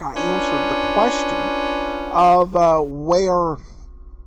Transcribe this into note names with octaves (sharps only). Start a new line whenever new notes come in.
C#4 D4 F4 B4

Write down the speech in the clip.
I answered the question of uh, where